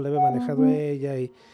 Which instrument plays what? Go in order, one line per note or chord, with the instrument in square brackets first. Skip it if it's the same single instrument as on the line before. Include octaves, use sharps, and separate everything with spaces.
[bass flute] F#5
B3
C4